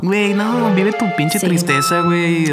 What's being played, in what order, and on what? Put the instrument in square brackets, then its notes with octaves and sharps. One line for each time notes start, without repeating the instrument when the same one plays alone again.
[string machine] G#4 A4 D5
[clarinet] E3
F5
[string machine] F3
[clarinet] E6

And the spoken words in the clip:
Güey, no, vive tu pinche tristeza, güey.